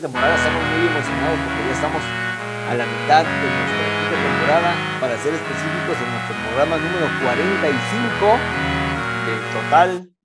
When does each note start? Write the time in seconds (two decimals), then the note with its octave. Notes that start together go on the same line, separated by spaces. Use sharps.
0.13 E2 B2 G#3 F#4
0.58 A#2 G#3 F#4
1.02 D#2 C#3 E3 E4
1.46 E2 C#3 F#3 E4
1.90 A#2 F#3 F#4
2.34 A#2 G#3
2.78 A#2 G#3 B4
3.22 F#2 C#3 G#3 C#5
3.66 G#2 E3 G#3 D#5
4.10 F#2 C#3 E3 G#3 E5
4.54 G#2 D#3 F#3 D#5
4.98 G#2 E3 G#3
5.42 F#2 D#3 G#3 E5
5.87 A#2 F#3 E5
6.30 E2 B2 G#3 D#5
6.75 F#2 D#3 F#3
7.19 F#2 E3 G#3 C#5
7.62 A#2 F#3 B4
8.07 E2 B2 G#3
8.51 D#2 C#3 F#3 B4
8.95 A#2 F#3 A#4
9.39 A#2 F#3 G#4